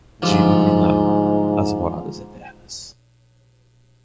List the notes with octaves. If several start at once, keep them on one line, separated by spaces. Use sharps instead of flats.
G#2 D3 F3 G3